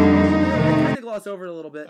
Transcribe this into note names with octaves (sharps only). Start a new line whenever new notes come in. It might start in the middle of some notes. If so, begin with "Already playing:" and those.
Already playing: F2 D3 G3 A#3 D#4
C3 D#3 A3